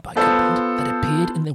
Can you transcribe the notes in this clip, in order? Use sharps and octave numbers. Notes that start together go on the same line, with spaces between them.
B3 F4 A4 C5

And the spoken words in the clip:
by Coupland that appeared in the